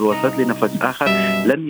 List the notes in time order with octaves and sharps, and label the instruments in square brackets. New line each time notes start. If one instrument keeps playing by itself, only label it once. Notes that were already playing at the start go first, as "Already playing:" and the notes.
[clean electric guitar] C2 D#4 A#5
[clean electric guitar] F#2 B2 [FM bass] G3 [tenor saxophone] E5